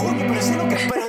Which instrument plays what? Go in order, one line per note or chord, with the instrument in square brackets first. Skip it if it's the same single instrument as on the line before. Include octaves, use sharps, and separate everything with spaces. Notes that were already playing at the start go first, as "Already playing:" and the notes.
Already playing: [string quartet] A2 G3 B3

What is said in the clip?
Coño, pero eso es lo que. Pero